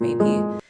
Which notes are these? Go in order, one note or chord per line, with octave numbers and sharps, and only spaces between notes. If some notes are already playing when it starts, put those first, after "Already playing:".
Already playing: A#2
G#3